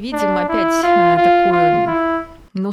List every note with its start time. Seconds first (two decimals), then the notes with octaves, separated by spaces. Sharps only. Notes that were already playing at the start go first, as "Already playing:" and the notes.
0.12 D4
0.48 E4
0.83 F4
1.17 F4
1.52 F4
1.87 E4